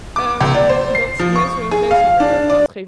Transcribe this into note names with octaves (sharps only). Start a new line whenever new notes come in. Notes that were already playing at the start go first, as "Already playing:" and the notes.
D6
C#2
D5
C5
C7
F3
C#6
G#4
F5
D4
D5